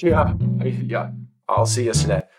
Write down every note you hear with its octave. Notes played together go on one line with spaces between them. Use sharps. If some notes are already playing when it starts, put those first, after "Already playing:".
G#1 E2 G#2 F3
B2 F#3 G#3
A2
D#2 D3 E3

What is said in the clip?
yeah, I, yeah. I'll see yes to that.